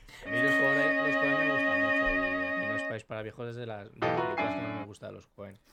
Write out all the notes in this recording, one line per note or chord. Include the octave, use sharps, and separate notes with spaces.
C#4 D#5
B1 E3 G4 A4 D#5 F5
F4 F#4 B4 E5 A#5 C#6
F#2 D4 E5 G#5 C7